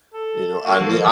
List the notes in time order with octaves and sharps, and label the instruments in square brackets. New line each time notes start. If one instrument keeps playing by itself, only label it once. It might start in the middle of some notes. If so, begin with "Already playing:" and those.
[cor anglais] A4
[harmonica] A#3 [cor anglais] F#4
[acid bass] F3 [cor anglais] A4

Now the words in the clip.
you know and